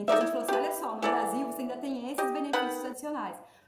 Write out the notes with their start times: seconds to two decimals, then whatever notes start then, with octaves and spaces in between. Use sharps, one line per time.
0.08 D#4 A#4 D5 E5
0.21 E4
0.48 G4 B4
1.02 E3 A4 D5
2.18 G4 D#5
2.53 D#3 B3 F#5 B5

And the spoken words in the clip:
Então a gente falou assim: olha só, no Brasil você ainda tem esses benefícios adicionais.